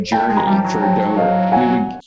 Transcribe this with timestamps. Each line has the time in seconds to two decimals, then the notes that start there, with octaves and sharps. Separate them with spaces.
0.12 A3 G5 A5
0.30 G#3
0.37 A#5
0.47 G3 G5 A5
0.64 F#3
0.81 G5 A5
1.16 D#5 F5
1.52 F#5 G#5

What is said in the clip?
journey for a donor. We would,